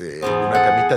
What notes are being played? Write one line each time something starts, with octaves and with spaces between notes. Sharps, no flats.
E2 G#2 B3 G#4 C5
G#4 A4 F#5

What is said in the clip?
eh, una camita